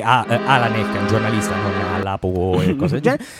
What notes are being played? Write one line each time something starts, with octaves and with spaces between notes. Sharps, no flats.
E3 G#3 C4 E4 G4